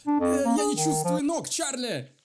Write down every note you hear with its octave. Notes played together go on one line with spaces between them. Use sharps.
D4
F2
A#3
G#4
D#3
F3